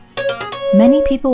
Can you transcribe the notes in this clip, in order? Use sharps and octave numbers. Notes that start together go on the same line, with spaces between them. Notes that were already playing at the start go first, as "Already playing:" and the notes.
C#5
A#3
G#4
C#5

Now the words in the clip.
Many people